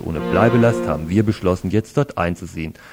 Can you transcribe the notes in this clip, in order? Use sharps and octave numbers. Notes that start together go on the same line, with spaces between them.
F3 A#3 F4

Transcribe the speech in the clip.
ohne Bleibe lasst, haben wir beschlossen, jetzt dort einzusehen,